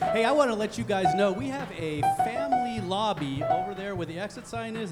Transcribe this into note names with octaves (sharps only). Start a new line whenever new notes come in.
F#5
E5
F#5
G5
F#5
E5
F#5
E5
F#5